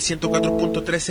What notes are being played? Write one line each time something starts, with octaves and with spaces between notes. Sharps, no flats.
E3 A3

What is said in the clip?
104.3